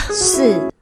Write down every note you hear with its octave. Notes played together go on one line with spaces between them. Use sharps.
G#4
F#4
E4
C#4